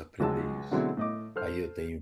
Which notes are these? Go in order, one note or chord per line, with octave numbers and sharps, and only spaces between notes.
C#2 F3 F#3 G#3 A5 E6
B2 D3 F#3 G#3 C4 E4
A2 D#5 D6
A4 C5 F6